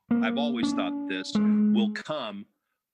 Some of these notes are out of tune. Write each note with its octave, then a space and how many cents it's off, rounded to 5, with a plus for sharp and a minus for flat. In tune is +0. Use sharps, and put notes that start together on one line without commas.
A#3 +15
D4 -45
G#3 +25